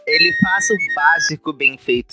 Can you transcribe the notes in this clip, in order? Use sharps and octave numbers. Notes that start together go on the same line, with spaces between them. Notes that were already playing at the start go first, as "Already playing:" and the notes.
A#6
C#7
A#6
G#6